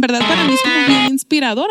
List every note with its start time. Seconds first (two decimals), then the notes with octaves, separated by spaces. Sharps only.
0.21 G#3 A4
0.34 F#3 A4
0.49 C5
0.64 B3
0.87 D2 G#4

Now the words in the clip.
verdad para mí es como bien inspirador.